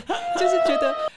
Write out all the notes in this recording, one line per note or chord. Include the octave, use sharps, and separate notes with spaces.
F5
E5
D#5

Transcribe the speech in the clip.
就是觉得